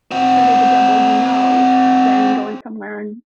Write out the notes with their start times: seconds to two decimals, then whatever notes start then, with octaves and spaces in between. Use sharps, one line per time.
0.11 C4 F#4